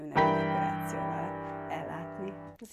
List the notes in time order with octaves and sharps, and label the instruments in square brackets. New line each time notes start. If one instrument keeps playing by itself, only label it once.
[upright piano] G2 E3 A#4 G5 B5 B6